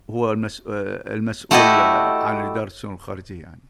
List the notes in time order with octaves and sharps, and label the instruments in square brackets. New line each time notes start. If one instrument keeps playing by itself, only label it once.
[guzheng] A3 E4 F#4 G4 A4 D#5